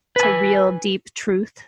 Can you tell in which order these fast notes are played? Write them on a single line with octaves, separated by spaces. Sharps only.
B4 A5 G#5